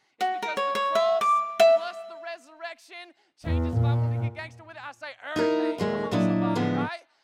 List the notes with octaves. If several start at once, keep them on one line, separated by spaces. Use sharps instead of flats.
F#4
A#4
C#5
C#5
E5
D6
E5
E2
A#2
D#4 E4 A#4
D#2 A#2 G#3 A3
A#2 F#3 D4 E4 D#5
A2 D3 F3 G#3 B3